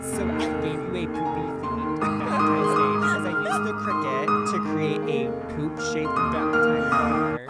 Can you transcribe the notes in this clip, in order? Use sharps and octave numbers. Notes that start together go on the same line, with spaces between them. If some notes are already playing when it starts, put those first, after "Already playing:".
Already playing: F1
D#2
D#3
F1
F1
D#2
D#3
G#5
F1 A#5
F1
D#2 C6
D#3
G#2 D#6
G#2
C6
D#3 D#6
G#3
C6
G#2 D#6
G#2
F6
D#3
F6
G#3
G#2 D#6
G#2
D#6
D#3 C6
G#3
G#2 D#6
G#2
D#3
G#3
A#3
F1
D#2
D#3
A#3 F6
F1
C6
D#2 D#6
D#3
A#3 F6
F1
D#2 D#6
D#3